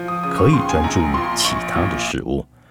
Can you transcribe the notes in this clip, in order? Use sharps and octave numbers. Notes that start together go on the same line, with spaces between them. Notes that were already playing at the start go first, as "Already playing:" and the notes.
Already playing: F3
D#6
C#3 D#6
C#6
D#2 C6
G#5
A#1 A#5
A#2 C6
A#1 C#6
A#2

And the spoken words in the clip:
可以专注于其他的事物，